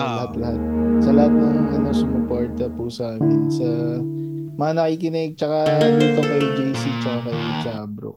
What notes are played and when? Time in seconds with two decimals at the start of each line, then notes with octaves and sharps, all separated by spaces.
0.25 D#2 G#3 A#3
3.21 D3 E4
5.66 D3
5.81 A#3
6.00 C5
6.23 A4
6.41 A3
6.74 A#2
7.32 D#2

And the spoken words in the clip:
lahat-lahat. Sa lahat ng ano, sumuporta po sa amin. Sa mga nakikinig, tsaka dito kay JC, tsaka kay Chabro.